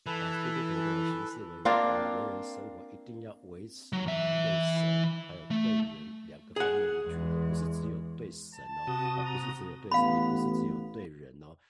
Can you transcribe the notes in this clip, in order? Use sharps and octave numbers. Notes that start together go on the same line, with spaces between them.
E3 A4 B4
A#3 C4 D4 F4
F#3
E3 E5
A3
G#4 F#5
E2 G#3
A5
C3 F#4 D#6
A#5
A1 B3 F5 B5